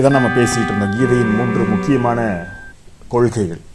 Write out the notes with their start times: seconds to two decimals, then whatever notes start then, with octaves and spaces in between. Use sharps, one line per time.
0.11 B3 G4 G6
0.98 F#3 B3 G4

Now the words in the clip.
தான் நம்ம பேசிட்டு இருந்தோம். கீதையின் மூன்று முக்கியமான கொள்கைகள்